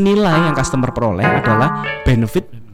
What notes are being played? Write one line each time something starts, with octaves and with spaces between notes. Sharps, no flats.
E3 F3 G3
A#1 F#2 G#3 F#4 G#4
D3 G#3
A4 C#5 D5